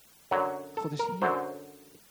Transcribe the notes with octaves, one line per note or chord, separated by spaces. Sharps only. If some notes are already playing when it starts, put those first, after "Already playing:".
F#2 D3 F#3
A4
A#4
F#2 D3 F#3 C5